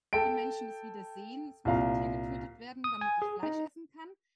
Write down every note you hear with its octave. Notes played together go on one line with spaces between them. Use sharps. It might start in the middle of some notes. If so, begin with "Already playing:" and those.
A4 G5 A5 D7
C2 A#2 F5 A#5
D#6
G#5
G#4
D#4